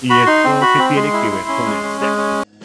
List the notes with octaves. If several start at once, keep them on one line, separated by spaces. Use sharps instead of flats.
F#4 B5
D#4 C6
C4
F#4 B5
C4
G#3 C6
E4
E4
C#4
G#3
C#4
G#3
C#4